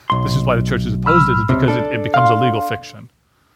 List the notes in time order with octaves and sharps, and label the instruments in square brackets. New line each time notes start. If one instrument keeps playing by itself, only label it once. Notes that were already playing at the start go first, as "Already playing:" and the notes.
[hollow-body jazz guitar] B1 C6
[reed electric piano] B5 E6 F6
[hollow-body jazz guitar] C#2 C3
D4 A4
[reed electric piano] F5 C6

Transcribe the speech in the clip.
this is why the church has opposed it, is because it, it becomes a legal fiction,